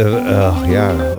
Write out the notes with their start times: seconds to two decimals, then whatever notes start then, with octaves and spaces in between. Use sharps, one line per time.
0.13 B3 G5
0.27 C4
0.42 D4 G5
0.56 C4
0.70 B3 G4
0.89 C4
0.99 C5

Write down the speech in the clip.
äh, ja.